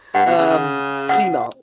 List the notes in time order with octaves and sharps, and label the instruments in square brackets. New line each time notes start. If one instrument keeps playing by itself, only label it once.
[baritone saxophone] G2 [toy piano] F#5
[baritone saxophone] B2
C#3
C#3
[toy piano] F#5